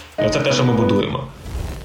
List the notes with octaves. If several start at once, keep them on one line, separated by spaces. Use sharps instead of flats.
G#3 D#4
B3
B3